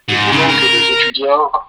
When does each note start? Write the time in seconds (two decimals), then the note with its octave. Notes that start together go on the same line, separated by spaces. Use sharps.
0.08 G#2
0.32 C#3
0.48 A#4